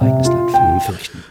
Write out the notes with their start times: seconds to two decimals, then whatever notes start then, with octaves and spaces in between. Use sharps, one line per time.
0.01 C3
0.25 F4
0.54 G5